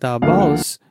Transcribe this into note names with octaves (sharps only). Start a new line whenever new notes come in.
D2 D3 F3 A#3 F5
F#5